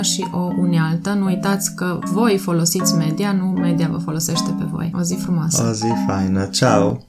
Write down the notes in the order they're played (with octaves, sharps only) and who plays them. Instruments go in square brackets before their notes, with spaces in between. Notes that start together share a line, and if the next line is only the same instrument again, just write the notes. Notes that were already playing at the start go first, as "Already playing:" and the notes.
Already playing: [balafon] F3 A#3 C#4
A#5
G3 C#4
E3 G#3 C#4
G3 C#4 C#6
E3 G#3 C#4 C#6
F3 A#3 C#4
G3 A#3 C#4 C6
E3 G3 C4
G#5
G3 C4 A#5
F3 A#3 C#4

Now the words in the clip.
și o unealtă. Nu uitați că voi folosiți media, nu media vă folosește pe voi. O zi frumoasă! O zi faină! Ciao!